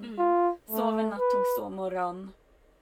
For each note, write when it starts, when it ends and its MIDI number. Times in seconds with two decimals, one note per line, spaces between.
0.18 0.51 65
0.71 1.11 57
1.19 1.57 71